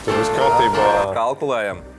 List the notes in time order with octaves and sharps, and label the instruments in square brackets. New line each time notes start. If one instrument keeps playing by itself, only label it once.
[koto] A#2 F3 A3 D4 F4 [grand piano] A4
[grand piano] A#4
[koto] A#2 F3 A3 D4 F4 [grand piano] A#4
[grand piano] C5